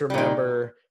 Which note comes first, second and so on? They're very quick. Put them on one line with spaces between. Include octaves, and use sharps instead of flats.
G3 A#2 D#3